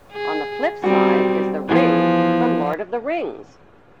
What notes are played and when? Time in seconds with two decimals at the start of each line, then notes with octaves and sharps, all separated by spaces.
0.12 G#4
0.84 B1 G3 C4 F#4
1.69 E3 F3 B3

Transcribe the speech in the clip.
On the flip side is the ring from Lord of the Rings.